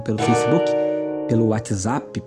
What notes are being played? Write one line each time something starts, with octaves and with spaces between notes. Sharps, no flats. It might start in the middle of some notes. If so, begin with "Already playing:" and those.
D3 D#4 E4 F#4 A#4 D5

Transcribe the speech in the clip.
pelo Facebook, pelo WhatsApp,